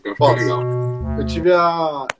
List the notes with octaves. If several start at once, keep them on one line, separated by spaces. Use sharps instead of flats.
B2
D2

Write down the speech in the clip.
Que acho que é legal. Eu tive a.